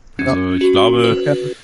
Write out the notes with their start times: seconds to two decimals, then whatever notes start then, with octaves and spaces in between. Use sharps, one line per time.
0.19 C#4
0.61 F#4
1.04 B4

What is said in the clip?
Also ja. ich glaube,